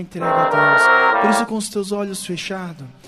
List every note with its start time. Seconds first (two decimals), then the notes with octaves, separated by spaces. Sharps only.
0.20 G2 D#3 A3 C4
0.49 G2 D#3 A3 A#4
0.80 C2 C3 F#3 C4
1.10 A2 G3 A#3